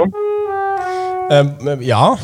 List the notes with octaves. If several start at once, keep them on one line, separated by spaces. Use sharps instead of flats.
G#4
G4
F#4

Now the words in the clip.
om? Ja.